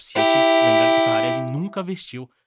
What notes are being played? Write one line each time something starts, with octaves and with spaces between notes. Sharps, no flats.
E4 G4